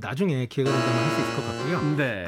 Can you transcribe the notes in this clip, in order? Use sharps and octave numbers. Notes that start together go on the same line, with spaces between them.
A#2 G#3 C#4 D#4 E4 E6 F#6
G3 F#4 C5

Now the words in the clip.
나중에 기회가 된다면 할수 있을 것 같고요. 네.